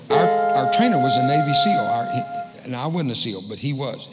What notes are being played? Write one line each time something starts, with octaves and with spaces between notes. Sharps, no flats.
G#3 G#4 A4 F5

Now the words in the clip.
Our, our trainer was a Navy SEAL. Our, and I wasn't a SEAL, but he was.